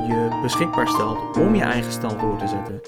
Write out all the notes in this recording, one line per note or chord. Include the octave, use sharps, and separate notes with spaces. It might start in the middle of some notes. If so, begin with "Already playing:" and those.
Already playing: A#2 G5
A5
A#5
D6
A#5
D6
C6
A#5
A#2
A5
G5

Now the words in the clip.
je beschikbaar stelt om je eigen stijl door te zetten.